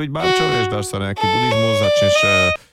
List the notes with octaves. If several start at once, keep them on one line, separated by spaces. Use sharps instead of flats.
F#4
A4
C#5
D5
D#5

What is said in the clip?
byť barčo, vieš, dáš sa nejaký buddhizmus, začneš, e,